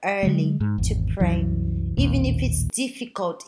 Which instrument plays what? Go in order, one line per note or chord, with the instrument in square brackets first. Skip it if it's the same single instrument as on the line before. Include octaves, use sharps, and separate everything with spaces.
[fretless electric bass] D3 F#3 G#3
G#2
G#1 E2
C2 F#2 E3 F#3
A1 D#2 A#2